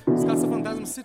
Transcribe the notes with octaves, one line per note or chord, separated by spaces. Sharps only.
B2 D3 E3